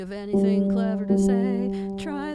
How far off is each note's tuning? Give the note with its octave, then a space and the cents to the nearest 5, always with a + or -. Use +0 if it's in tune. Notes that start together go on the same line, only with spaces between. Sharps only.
G3 +5
G3 -5